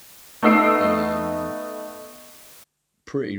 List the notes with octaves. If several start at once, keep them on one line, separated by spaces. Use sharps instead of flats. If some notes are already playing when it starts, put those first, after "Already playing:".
A3 B3 D#4 E6 C7 D7